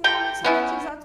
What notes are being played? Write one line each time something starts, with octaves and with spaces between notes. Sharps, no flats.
G4 A4 G5 A#5
B3 C#4 E4